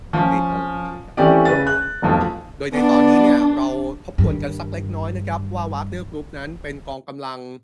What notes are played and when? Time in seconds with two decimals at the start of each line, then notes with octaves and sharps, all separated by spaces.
0.13 F3 C#4
1.17 E3 A3 C4 C#4 G4 D5
1.45 C#3 B4 A6
1.67 F#6
2.02 F1 B1 F3
2.73 B3 D4 D5
4.18 G2 D#3